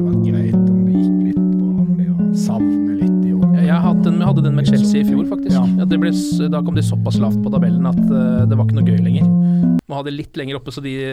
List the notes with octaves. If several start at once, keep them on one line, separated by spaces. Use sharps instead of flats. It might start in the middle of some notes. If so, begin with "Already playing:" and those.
Already playing: F3
A2
F#3
D4
F#3
F3
G#3
D4
F#3
F3
G#3
C#3
G#3
C#4
F#3
D4
F3
A2
G#3
F3
A3
A2
F3
F3
B3